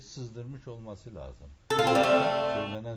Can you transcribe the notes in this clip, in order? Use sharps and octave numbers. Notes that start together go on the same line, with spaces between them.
A4
F4
C4
G3
A3